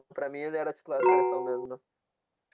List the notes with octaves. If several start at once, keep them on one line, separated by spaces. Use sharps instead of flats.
F#4 B4 F#5 G#5 A#5